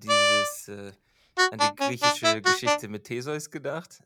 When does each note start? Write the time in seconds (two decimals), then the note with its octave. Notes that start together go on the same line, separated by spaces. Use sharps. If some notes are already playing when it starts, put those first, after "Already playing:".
0.09 D5
1.38 F#4
1.60 D4
1.81 C#4
2.03 D4
2.24 E4
2.46 F#4
2.67 D4